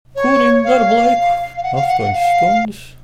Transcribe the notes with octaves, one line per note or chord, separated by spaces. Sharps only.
C#5
F5
F5
F#5
F5
F#5
F#5
F5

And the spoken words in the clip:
Kurina darba laiku? Astoņas stundas